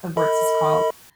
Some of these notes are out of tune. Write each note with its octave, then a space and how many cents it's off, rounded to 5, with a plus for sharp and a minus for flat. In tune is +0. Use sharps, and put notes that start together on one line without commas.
A#4 -45 D#5 +30 B5 +0